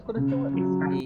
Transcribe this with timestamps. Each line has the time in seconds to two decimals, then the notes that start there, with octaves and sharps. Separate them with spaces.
0.17 C#3
0.54 F#3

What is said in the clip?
con este weón? y